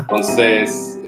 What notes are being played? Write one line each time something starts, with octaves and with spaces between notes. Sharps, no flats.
G#3 G4 D#5 E5 F#5
B2 E3 C4 A#5 D#7
G3